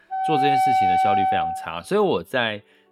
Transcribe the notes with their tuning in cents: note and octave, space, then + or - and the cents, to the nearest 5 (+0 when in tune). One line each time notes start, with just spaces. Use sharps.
F#5 +45